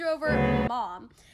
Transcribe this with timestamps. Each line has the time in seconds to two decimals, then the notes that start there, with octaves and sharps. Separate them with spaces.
0.26 D2 C#3 F#3 B3